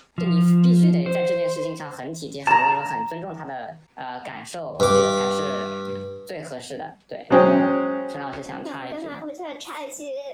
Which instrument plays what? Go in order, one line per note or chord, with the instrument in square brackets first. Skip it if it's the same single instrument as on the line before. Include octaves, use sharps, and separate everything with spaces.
[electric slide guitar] F3
C5
[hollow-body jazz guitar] A5 A#5
[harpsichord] G2 D6
[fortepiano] F#3 G#3 C#4 C5 G5